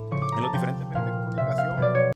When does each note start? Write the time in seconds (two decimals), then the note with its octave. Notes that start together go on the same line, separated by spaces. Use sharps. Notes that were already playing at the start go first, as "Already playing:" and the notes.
Already playing: A2
0.11 C#3 F3 C#6
0.22 D6
0.32 A#5
0.42 A5
0.53 C3 F3 G5
0.95 A#2 F3 F5
1.37 C3 F3 E5
1.58 F5
1.77 B2 F#3 D5
1.95 C#5